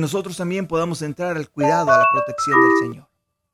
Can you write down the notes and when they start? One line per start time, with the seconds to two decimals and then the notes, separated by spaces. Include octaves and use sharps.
1.61 D5 A5
1.87 E5 C#6 F#6
2.01 C#6 E7
2.16 D5
2.38 E6
2.51 E4 G4 B5 D6 D#6 A#6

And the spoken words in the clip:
nosotros también podamos entrar al cuidado, a la protección del Señor.